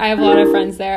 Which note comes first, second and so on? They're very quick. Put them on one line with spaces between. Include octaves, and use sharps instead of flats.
D4 G4 A#4 E4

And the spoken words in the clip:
I have a lot of friends there.